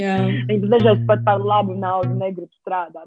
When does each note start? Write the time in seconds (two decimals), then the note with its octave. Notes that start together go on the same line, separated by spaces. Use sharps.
0.18 B2
0.80 A#2
2.03 B2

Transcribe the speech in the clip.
Yeah. Viņi dažreiz pat par labu naudu negrib strādāt.